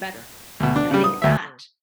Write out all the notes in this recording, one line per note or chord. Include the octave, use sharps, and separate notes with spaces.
D2 B2
D4
C#3 G3
D#6
D2 E5